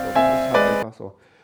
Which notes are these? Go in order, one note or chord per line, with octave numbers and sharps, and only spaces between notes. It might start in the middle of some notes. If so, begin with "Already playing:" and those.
Already playing: C4 D5 F5
C4 E5 G#5
G#3 B4 D5